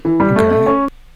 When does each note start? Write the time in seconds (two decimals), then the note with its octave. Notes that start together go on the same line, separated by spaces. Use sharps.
0.05 E3
0.20 G3
0.36 A3
0.51 A3
0.66 C#4